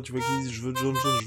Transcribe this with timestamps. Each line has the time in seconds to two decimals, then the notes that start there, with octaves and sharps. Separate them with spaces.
0.19 A#4
0.76 C5
0.95 C5
1.04 D5